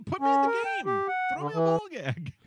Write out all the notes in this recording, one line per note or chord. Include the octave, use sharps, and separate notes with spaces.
C#4
A#4
G5
G4
F#5
D3
E3